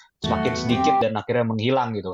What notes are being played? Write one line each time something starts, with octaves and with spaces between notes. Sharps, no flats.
A3 F#4
B3
C4 G4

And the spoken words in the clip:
semakin sedikit dan akhirnya menghilang gitu.